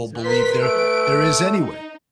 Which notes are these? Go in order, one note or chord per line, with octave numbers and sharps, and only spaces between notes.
A#4 B4 C6 B6
A3 A4 D7
D#4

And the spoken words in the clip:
all believe there so I, there is anyway.